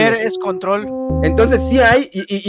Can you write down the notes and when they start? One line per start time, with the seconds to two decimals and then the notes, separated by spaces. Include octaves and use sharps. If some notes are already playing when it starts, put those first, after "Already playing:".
0.20 F#4
0.81 C4
1.10 D#2